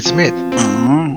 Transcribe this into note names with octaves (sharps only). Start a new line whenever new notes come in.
F3
C4